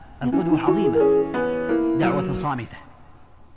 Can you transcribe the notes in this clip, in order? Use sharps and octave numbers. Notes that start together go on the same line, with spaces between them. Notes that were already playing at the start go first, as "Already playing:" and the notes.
B3
E3 C#4
D#4
E3 F#4
G#4
A#4
C#4 G#4
B3
A#3 E4
F#3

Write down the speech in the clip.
القدوة عظيمة دعوة صامتة.